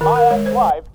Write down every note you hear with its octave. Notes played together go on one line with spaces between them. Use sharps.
D#3 A#4
A#4
G#3 C#5
C5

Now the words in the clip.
my ex wife